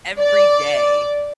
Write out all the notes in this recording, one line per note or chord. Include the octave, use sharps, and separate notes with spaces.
D5